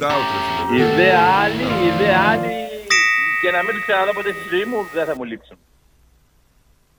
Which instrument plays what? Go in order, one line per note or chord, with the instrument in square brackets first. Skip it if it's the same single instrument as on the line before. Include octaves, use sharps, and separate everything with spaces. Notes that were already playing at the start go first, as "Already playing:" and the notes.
[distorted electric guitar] A3 C#4 [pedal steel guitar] G4 [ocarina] A#5
[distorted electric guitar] D#3 A3 [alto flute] A4 [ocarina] F#5
[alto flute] E4
[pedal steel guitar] E3 F3 F4 [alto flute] D5 [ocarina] F5
[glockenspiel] D#6 A#6 B6 C#7 D7 E7